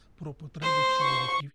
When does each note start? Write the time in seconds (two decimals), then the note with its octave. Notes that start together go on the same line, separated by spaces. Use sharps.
0.62 C5
1.02 C#6